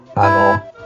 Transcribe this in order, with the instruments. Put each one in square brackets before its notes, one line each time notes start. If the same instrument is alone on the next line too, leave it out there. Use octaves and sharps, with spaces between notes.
[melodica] E4